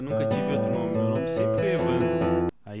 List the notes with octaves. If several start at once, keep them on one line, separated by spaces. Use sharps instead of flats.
A2
E3 G3 B3
A2
E3
A2
E3
A2
E3
F2
E3
F2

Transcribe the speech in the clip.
nunca tive outro nome. Meu nome sempre foi Evandro. Aí